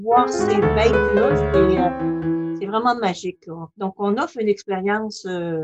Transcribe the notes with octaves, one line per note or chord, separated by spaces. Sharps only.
A4
C4 G#4
F4
G#2 F#4
G4
G#4
D2 A4
G#3
B4
G#3
C5
C#5
D2
E3 C#5
C4
E3
E3